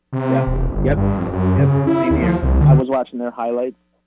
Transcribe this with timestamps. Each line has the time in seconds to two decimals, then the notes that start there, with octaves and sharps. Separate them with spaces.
0.13 C3
0.47 E1
0.69 G1
0.97 G2
1.18 F2
1.33 F#2
1.58 C#3
1.87 E4
2.11 D#2
2.23 F3
2.43 C2
2.61 D3